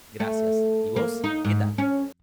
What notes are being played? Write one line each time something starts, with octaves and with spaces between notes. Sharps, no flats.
A3
A#3
D#4
G#2
C#4